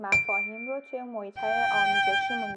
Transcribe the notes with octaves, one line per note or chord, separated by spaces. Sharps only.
D7
G5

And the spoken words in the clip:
مفاهیم رو توی محیط های آموزشیمون